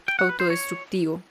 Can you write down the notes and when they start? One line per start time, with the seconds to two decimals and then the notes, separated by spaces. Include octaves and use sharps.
0.08 G5
0.19 F#5
0.29 B4
0.40 C5
0.50 C#5